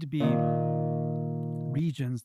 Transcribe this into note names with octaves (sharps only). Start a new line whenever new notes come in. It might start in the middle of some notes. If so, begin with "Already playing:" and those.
A#2 D#3